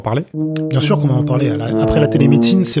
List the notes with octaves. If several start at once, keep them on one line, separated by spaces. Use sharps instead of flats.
D#3
D3
A2
A#2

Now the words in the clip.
parler? Bien sûr qu'on va en parler. Après la télémédecine, c'est